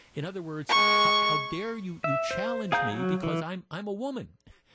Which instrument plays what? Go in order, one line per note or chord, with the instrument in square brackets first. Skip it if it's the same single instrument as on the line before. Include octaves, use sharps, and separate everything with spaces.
[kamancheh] G#3 C#6
[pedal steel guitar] E5
C5
G#4 F5 A#5 G6
F#3
E3